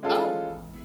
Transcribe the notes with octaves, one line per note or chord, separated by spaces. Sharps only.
G#3 C#4 F4 A4